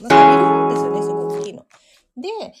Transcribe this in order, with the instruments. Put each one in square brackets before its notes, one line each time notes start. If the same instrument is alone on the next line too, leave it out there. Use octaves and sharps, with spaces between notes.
[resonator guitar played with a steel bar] E3 F#3 G#3 C#4 G#4